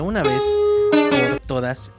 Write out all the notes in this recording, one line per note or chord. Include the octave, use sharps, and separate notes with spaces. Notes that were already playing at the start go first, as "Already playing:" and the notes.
G#4
D4
C#4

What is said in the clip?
una vez por todas